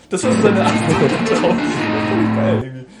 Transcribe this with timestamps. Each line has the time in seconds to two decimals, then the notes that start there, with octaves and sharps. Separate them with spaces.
0.23 A2 A3 C4
0.62 D4
0.71 D#4
0.81 F4
0.91 G4
1.00 A#3 A4
1.04 D#3 C5
1.13 A#4
1.25 A4
1.38 D#4
1.58 D4
1.70 F4
1.76 A2 A3 C4 D#4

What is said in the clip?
Das war so seine Antwort da drauf. Das ist völlig geil irgendwie.